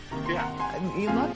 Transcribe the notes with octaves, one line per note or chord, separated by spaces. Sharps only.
C3 D#3 A#3 A#5
C6
F#5 A#5
G#5 C6
A#2 F3 G#3 C4 F5 G#5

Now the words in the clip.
Yeah. Uh, Love